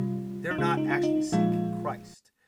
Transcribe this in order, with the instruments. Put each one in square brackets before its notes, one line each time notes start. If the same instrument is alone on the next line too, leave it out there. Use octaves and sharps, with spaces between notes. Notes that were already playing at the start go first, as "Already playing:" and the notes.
Already playing: [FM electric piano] C3 G3 F4
D#4
C#3 G#3 F4
D#4
F4
D#4
A#2 F3 G#3 F4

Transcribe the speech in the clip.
They're not actually seeking Christ.